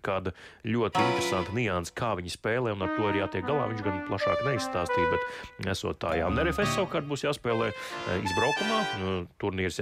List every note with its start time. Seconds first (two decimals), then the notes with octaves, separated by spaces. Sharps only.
0.95 F#3 C#4 E4 F4 B4
2.82 D#4
3.42 B3
3.83 D4
4.21 D5
4.55 C4
4.88 B4
6.09 F#3 F5
6.29 D2 C#4 D#6
6.62 A#2 D3 E4 G4 C#5 D#5
7.50 C5
7.91 F3 A#3 D4 E4 F4
8.25 A5
8.56 D3 F4 G4 B4 G5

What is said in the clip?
kāda ļoti interesanta nianse nianses, kā viņi spēlē, un ar to ir jātiek galā. Viņš gan plašāk neizstāstīja, bet esot tā, jā. Un RFS savukārt būs jāspēlē izbraukumā. Turnīrs